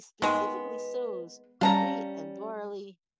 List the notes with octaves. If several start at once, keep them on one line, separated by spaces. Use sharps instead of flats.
D#3 G#3 B3
G3 C#4 F5 A5 A#5